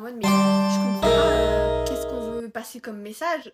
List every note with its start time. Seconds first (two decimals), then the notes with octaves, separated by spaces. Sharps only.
0.24 G3 D5 G5 A5 C6
1.03 B1 D#4 G#4 A#4 E5